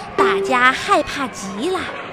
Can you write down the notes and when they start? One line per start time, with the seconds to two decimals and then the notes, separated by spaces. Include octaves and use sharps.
0.19 G4